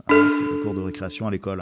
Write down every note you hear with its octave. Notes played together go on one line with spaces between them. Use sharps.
D4 A4